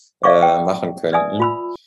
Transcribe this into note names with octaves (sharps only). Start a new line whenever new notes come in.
D5 E5 F5 C#6 D6
G5
B4 D5 E5 G#5 D#6
F4 B5 E6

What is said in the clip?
äh, machen könnten,